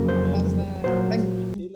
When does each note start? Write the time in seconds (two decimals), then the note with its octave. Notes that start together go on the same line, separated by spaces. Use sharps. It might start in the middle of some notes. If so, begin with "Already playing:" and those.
Already playing: F2 C#3 F#3 A#3
0.08 C5
0.84 A#2 F#3 A#3 C5